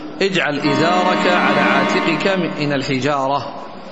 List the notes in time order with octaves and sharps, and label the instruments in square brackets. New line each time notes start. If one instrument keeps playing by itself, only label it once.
[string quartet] G3 A3 D4 D#4 F4 F#4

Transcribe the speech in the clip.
اجعل إزارك على عاتقك من الحجارة.